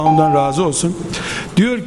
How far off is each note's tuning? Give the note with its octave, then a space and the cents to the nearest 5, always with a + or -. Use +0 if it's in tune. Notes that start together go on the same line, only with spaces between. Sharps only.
G5 +30